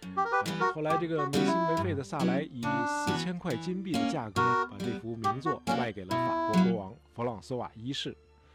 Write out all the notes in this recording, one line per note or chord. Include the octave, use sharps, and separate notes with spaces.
F#2
G4
A#4
G4 B4
E3 G3 B3
F#4 A#4
D2 G4
F#4
C#3 G3 B3 F#4
E4
G2
F#3 C#4 E4 G4
C#3 D4
E3 B3 F#4
E3
A#3 C#4
B2 F#4 A#4
G3 B3
B2 G4
F#4
A#3 C#4 D4 F#4
B2 E4
F#3 A#3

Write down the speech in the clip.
哎，后来这个没心没肺的萨莱以四千块金币的价格把这幅名作卖给了法国国王弗朗索瓦一世。